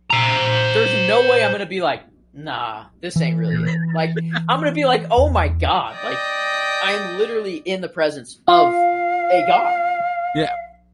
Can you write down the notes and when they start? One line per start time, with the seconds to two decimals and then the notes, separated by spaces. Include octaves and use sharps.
0.10 C5 A#5
3.16 E3
5.17 E2
5.93 D5 D#5 G5
8.48 F4 F5